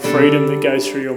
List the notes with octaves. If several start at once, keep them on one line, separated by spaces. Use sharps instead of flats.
B2 G3 D4 A4
C3
D3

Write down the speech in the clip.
freedom that goes through your